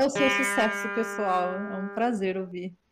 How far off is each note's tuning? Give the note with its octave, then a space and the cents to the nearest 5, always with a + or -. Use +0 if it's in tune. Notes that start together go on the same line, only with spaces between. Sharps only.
G3 +40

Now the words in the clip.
é o seu sucesso pessoal. É um prazer ouvir.